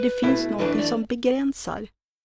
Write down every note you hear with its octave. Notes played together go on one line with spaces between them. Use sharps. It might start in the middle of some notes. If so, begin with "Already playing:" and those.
Already playing: B4
B2 A3 E4
F#2 E3 A3 D4 B4
D5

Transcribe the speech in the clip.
det finns någonting som begränsar.